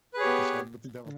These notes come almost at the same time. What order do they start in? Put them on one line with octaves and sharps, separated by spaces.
B4 G#4 C#5 G4 B3